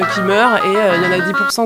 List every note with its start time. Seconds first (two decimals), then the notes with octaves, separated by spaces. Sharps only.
0.01 A#2 G3 A#3 E5
0.10 C#5
0.16 D#5
0.30 B4
0.45 A#4
0.60 G#4
0.75 E4
0.89 E2 C#3 G#3 E4
1.04 E4
1.19 D#4
1.34 C#4